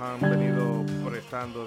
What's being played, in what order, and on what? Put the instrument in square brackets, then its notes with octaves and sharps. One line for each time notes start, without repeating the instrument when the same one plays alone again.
[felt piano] D3 G3 G#6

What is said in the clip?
han venido prestando